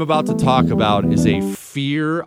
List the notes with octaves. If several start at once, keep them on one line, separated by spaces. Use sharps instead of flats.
G3 B3
E3 A3
E2
E2
G3
B2
E2 B3
E2 D4
G3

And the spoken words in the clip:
about to talk about is a fear